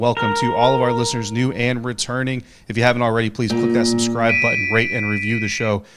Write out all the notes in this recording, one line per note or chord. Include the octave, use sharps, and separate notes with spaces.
A#4
A#2
B6 D7 D#7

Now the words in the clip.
Welcome to all of our listeners, new and returning. If you haven't already, please click that subscribe button, rate and review the show.